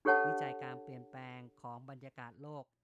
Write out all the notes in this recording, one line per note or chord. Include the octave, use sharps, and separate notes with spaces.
D4 G4 A4 C#5 F#5 A5